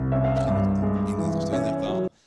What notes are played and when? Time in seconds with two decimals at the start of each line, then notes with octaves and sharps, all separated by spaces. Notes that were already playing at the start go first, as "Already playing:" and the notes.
Already playing: C2
0.12 C#4 E5
0.24 F5
0.36 E5
0.47 G2
0.82 G#3
1.18 E3
1.53 C#4 E5
1.88 F#3